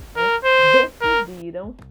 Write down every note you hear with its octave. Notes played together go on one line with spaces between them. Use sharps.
A#4
C5
A#4